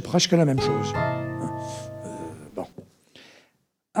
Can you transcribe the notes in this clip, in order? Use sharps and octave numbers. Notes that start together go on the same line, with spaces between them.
G#2 D3 B3 G#4
G#2 C3 E3 A#3 E4 C5 D#5 A5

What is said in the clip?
presque la même chose. Bon.